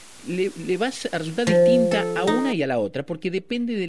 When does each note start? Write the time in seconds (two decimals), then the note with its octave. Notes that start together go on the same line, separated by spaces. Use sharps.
1.47 F3
1.91 A4
2.27 D#4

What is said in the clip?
le, le, vas a resultar distinta a una y a la otra, porque depende de,